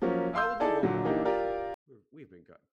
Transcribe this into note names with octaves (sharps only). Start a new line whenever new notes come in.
F3 F#3 A#3 C#4
F5 C6 E6 G6
D#4 E4 G#4 A4 D5 A5
A#2 D3 F#3
E3 A#3 D4 D#4 G4
F4 G4 A#4 D5